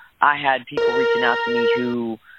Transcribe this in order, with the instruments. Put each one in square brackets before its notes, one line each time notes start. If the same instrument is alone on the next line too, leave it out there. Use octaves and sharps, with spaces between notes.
[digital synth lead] A#4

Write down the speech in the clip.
I had people reaching out to me who